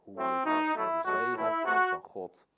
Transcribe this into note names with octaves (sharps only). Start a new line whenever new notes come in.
A2 F#3 A3 C4
B2 A3 D#4
B2 F#3 A3 E4
B2 F#3 A3 F#4
A2 E3 A3 E4
C3 E3 A3 F#4